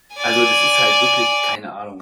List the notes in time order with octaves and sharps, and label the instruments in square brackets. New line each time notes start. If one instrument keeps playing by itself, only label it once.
[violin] D5 G#5